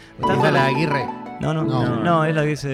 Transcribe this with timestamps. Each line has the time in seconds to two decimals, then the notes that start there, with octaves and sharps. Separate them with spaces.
0.23 B2 A3 D4 F#4 B5
0.35 F#5
0.40 A5
0.57 B5
0.75 A5
0.91 B5
1.01 F#5
1.08 A5
1.26 F#5
1.43 E5
1.60 D3 A3 E4
2.24 B4
2.28 D5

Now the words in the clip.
¿Esta Están es la Aguirre? No, no, No. no, no, es la que dice.